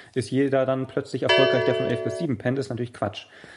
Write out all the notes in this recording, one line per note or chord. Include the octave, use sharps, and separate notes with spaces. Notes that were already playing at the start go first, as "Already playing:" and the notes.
F#4 A4 D5 E5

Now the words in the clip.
ist jeder dann plötzlich erfolgreich, der von elf bis sieben pennt, ist natürlich Quatsch.